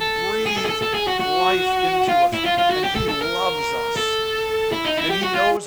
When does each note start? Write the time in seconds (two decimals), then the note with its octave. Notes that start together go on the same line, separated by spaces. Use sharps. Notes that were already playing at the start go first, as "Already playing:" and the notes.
Already playing: A4
0.46 G#4
0.57 A4
0.65 G#4
0.69 A4
0.82 A4
0.95 G#4
1.08 F#4
1.20 F#4
2.09 F4
2.34 E4
2.46 F4
2.58 F4
2.71 F#4
2.84 G4
2.95 A4
3.09 A4
3.21 A#4
3.96 A4
4.72 E4
4.85 D#4
4.97 E4
5.09 G4
5.23 F#4
5.35 F4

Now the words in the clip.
breathed life into us, and He loves us. And He knows